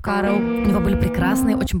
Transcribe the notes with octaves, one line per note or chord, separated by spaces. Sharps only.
F#3 D6
E3 A#3 D7
C4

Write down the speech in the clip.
Карл. У него были прекрасные, очень